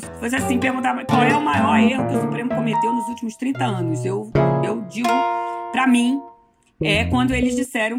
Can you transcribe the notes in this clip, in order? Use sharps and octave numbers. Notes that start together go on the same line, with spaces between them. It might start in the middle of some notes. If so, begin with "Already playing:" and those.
E2
F#2 G4
C4
D3 A#3 B3
G#4
G2 A3
A#2 E3
A2 D3 A#3
D#3 A3 A#3 E5
A#5
B2 F5
A#2 C#3 F3 E4 G#4
F4 A#4
D#3
F2
B2
C2
B3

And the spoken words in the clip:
Se fosse assim, perguntar qual é o maior erro que o Supremo cometeu nos últimos 30 anos, eu, eu digo, para mim, é quando eles disseram